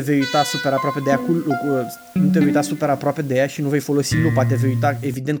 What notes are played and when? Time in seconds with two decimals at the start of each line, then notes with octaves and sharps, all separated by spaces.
0.20 B4
0.78 C6
1.12 B3
1.51 F5
2.16 F#3
2.41 D4
4.11 A#2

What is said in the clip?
vei uita super aproape de ea cu, uh, nu te vei uita super aproape de ea și nu vei folosi lupa, te vei uita evident